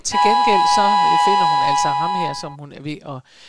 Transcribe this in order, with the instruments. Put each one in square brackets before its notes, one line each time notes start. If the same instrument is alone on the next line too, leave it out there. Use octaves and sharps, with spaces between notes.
[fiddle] G#5 B5